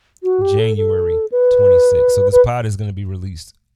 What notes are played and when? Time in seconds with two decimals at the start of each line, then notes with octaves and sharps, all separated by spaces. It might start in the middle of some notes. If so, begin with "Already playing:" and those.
0.23 F#4
0.42 G4
0.59 A4
0.77 A4
1.32 B4
2.32 B4